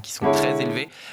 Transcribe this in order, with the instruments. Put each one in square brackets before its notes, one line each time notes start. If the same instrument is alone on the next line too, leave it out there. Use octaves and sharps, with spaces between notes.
[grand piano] D3 G#3 E4 C#5